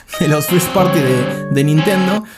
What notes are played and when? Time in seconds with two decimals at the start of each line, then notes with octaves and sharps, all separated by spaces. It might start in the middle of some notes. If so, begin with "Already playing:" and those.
0.14 D#5
0.48 F#3 C4
0.78 D3 G3 C#5
1.78 C4 C#4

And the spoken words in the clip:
de los first party de, de Nintendo.